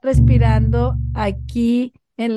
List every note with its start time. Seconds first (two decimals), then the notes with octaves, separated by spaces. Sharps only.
0.14 C#2 A#2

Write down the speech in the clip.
respirando aquí en